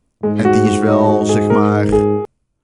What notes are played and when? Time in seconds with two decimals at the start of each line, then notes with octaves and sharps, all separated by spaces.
0.23 G#2 G#3
0.45 F#4
0.66 F#4
0.88 D#4
1.08 F#4
1.29 G#4
1.50 A#4
1.92 G#4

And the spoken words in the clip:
en die is wel, zeg maar,